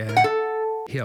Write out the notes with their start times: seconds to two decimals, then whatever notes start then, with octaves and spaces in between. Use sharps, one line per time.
0.09 A#4
0.17 F#5
0.24 A4